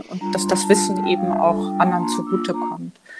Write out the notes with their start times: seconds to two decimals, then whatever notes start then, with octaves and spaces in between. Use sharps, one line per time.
0.21 G3 D4 F4 A#5
0.35 C6
0.48 A#5
0.62 G3 D4 F4 A5
1.03 G3 D4 F4 G5
1.17 F5
1.30 E5
1.44 G3 D4 F4 A4
1.65 G5
1.86 A#3 D4 F4 A5
1.96 C6
1.99 A#5
2.13 D6
2.27 A#3 D4 F4 E6
2.40 D6
2.54 A#5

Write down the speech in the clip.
und dass das Wissen eben auch anderen zugutekommt.